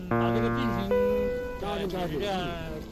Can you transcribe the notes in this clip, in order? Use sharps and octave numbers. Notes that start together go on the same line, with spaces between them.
A#2
B4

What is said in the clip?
把这个病情解决掉，